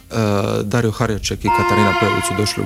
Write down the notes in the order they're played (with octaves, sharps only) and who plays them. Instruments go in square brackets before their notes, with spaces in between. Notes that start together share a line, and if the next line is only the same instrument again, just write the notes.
[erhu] F4 [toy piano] A#5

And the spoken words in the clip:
E, Dario Harjaček i Katarina Pejović su došli u